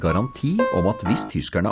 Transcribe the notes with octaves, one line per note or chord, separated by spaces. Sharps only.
C#6
C5
G#1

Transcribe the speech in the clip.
garanti om at hvis tyskerne